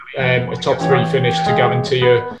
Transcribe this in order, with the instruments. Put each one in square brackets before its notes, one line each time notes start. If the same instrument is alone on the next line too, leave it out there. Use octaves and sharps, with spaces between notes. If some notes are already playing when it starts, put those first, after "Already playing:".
[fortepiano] F2 B3 [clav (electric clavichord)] F#5
[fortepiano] A1 E3 C#5 [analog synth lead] G4
[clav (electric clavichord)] G#3 F5
B3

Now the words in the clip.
um, a top three finish to guarantee a,